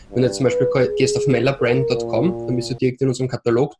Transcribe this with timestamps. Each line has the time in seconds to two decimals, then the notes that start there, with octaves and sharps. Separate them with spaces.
0.11 G2
0.43 B4
0.83 G#4
1.61 A#4
1.95 A#2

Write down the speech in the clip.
Wenn du jetzt zum Beispiel gehst auf mellabrand.com, dann bist du direkt in unserem Katalog